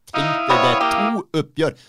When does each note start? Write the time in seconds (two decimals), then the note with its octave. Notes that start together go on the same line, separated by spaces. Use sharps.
0.14 D#4 E4 F5 D#6
0.50 C3 G3 B3 C#5
0.81 A#3 G4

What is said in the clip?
Tenk deg det! To oppgjør!